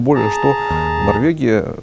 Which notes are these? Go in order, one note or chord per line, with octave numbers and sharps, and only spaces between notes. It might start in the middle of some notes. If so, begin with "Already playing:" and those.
G#4 A5 A#5
D#2